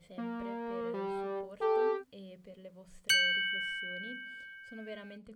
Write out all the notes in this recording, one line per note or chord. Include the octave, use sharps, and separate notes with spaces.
A#3
G3
G4 A4
G6 C#7 F#7